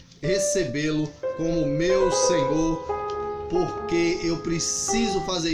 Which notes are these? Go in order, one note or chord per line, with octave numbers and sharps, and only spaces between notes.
D5
C5
C5
B4
G#4
B4
G#4
G#4
G4